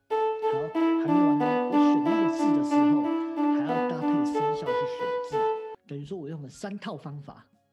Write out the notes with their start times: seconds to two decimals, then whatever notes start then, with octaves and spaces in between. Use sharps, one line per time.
0.11 A4
0.43 A4
0.75 E4
1.09 D4
1.41 B3
1.73 D4
2.06 E4
2.39 D4
2.71 D4
3.04 E4
3.37 D4
3.69 B3
4.02 D4
4.34 A4
4.67 B4
5.00 B4
5.33 A4